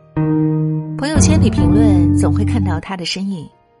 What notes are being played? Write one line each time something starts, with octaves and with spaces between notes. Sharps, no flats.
D#3
A#1 F#2 A2
F#1 D4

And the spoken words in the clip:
朋友圈里评论总会看到他的身影，